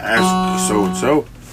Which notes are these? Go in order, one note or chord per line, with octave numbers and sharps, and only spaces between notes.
F#3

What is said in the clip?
ask so and so.